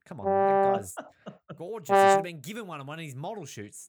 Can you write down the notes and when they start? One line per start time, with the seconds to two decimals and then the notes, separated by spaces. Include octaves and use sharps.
0.25 G3
1.90 G3